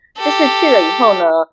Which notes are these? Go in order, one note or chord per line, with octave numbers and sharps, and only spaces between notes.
G4 A4